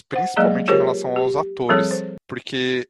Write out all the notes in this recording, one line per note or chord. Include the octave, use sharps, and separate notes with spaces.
C5 F#5
F#3 G#3 A#3 G#4 D5 A#5
F4 G4 G#4 A#4 C5 C#5
G4
F3 G3 C4 G#4 A4 C#5
C5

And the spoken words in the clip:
principalmente em relação aos atores porque